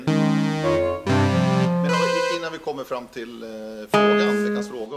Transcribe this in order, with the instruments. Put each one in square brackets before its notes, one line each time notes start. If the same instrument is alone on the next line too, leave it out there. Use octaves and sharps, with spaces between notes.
[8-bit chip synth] D#3 [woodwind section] G#3 C#4
[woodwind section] F2 F4 C#5
[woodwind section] G2 [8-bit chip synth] C3 G3
[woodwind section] F3
[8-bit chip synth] B4 C5
[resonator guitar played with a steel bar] G#3